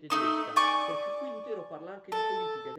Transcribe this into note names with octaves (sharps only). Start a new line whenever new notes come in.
A3 D#4 E6
D5 G#5 C#6 D6
A4